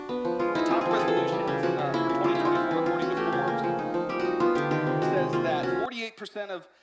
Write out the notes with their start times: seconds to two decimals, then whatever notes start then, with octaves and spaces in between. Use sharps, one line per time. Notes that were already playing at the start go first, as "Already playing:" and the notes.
Already playing: D4 F#4
0.09 B3
0.25 F3
0.39 G#3 F4
0.55 D#4 E4
0.70 C4 F4
0.81 F3 G#4
0.91 A4
0.99 E3 G#4
1.08 A4
1.17 C#3
1.32 G3
1.47 C#3 G4
1.63 F3 F#4
1.79 C#3
1.94 A#3 E4
2.09 C#3
2.24 G3 F4
2.35 D#4 E4
2.45 F4
2.55 C4 E4
2.71 E3
2.86 E3 F4
3.02 C#4 F#4
3.17 A3 G4
3.32 C#3
3.48 A#3
3.64 F3
3.79 D#4
3.94 F3
4.09 G3 G4
4.20 F#4
4.25 D#4
4.40 B3 F4
4.55 D3 G4
4.71 D#3 G4
4.87 C3
5.02 G#3 F#4
5.17 C3
5.33 A#3 F4
5.48 F3
5.63 C#4 F#4